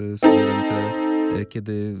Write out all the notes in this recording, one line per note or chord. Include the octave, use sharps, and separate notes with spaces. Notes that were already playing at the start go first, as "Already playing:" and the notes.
C4 D#4 A4